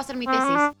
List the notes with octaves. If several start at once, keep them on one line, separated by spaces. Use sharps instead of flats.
C4
C#4
D4